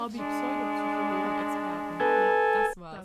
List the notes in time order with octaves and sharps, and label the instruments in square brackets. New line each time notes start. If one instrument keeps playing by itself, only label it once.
[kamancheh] G#3 D4
[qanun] B3 B4 D#5 [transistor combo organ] A4 G#5